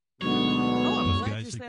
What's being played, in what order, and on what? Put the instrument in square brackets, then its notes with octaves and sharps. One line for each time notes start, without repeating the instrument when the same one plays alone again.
[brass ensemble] D2 B2 D3 [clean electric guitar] F#3 G#3 D#4 [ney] B3 [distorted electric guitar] C#5